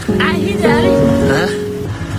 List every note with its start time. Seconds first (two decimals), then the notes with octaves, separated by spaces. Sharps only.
0.08 G#2 F#3 G#3 G#4
0.65 A#2 F#3 A#3 A#4
0.84 C#4 C#5
1.03 A#3 A#4
1.21 G#2 F#3 G#3 G#4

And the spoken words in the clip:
Ej, helt ærligt. Ja?